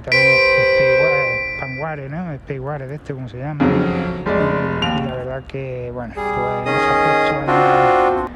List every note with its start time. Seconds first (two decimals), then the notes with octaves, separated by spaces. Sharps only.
0.12 G4 B4 C5 B6 D7
3.60 F2 C#3 F#3
4.26 F1 G#3 D5
4.82 D#2 F7
6.16 G3 G#4
6.65 D#3 C#4 G#4 D#5 D#6
7.47 C4 D4 F4 F#4